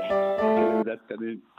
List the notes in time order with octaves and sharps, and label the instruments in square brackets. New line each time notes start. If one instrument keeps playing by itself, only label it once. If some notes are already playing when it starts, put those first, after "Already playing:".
Already playing: [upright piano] E5
[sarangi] G3 [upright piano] D5
[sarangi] A3 [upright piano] D5
[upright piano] F4